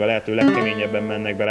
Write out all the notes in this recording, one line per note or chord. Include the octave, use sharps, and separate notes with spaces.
C#4
G3
F#4
A3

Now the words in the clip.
a lehető legkeményebben mennek bele.